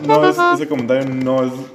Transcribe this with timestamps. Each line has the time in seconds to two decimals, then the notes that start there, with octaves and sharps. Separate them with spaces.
0.09 A4
0.23 F#4
0.38 F4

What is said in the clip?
No, es, ese comentario no, es,